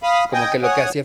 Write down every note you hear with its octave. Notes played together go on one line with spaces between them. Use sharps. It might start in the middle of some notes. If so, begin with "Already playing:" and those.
F5 B5 D#6
D#5 G5 G#5 D#6
C#5 F#5 G#5 D#6